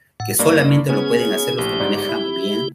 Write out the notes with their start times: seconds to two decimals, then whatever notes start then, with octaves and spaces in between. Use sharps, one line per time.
0.20 A2 F#5
0.39 G2 A#3 D5 D#5
0.89 B3 C#4 G#4
1.58 A#1 A2 G4
1.80 G1 G#2 D5
2.09 E4